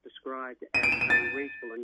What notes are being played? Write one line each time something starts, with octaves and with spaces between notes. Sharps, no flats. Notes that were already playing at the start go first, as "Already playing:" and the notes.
D#7
D7
E7
D#7
A6